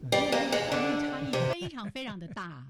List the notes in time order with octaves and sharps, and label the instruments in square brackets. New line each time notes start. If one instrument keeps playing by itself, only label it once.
[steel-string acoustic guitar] G3
A#3
G#3
D3
C3